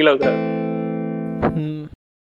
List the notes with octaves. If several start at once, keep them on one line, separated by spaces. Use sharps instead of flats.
E3 A3 C4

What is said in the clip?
लग रहा है हम्म